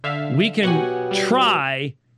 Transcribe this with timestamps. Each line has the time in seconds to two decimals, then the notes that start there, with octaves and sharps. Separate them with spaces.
0.04 D3 E5 F5
0.63 B2 F#3 G4 F#5 G#5
1.11 G3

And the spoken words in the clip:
we can try